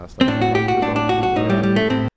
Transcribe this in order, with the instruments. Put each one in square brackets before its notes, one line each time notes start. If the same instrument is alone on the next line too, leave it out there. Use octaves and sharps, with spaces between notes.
[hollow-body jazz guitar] C4
A2 D4
F#4
G4
F#4
A2 D4
D4
F#4
F#4
A2 D#4
G3
G3
A3
A2 C4